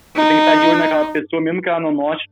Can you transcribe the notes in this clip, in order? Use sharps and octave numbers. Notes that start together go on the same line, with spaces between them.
D#4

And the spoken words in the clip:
tu tem que estar tá de olho naquela pessoa, mesmo que ela não note, tu